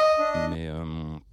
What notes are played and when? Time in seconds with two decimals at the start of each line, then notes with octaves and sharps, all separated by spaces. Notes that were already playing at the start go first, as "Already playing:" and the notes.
Already playing: D#5
0.19 D4
0.33 D#5